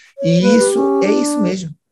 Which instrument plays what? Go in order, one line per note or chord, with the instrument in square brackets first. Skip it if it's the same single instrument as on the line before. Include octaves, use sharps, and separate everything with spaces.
[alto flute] C#5
[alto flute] A#3 [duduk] B4
[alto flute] G4
[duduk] C#4
D4